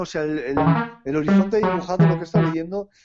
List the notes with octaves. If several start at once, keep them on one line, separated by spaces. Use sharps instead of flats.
D#3
E3
A#3
G3
F#3
E3
E3